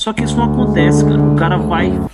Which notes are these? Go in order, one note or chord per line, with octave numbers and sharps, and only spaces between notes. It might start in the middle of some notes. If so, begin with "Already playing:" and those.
D2
D2
G#3
D3
G#3
D3
D3
D2
F#2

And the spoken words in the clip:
Só que isso não acontece, cara. O cara vai